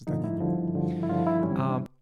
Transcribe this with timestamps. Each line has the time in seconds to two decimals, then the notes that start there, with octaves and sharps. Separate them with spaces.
0.07 G2 D3 F3 D#4
0.24 E4
0.41 G2 D3 F3
0.75 G2 D3 F3
1.03 E4
1.09 G2 D3 F3 F4
1.27 E4
1.43 G#2 E3 G3 C#4
1.51 C4
1.60 C#4
1.69 D4